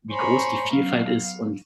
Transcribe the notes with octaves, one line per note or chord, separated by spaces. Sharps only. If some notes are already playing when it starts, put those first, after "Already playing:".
C5 C#5 G#5 A#5 B5 C#6
F#3 B3 F5